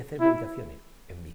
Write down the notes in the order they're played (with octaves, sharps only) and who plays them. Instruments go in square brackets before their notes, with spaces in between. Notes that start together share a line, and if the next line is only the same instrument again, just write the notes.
[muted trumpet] E4